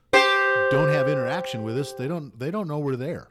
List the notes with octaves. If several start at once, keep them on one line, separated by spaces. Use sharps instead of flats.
G4 C5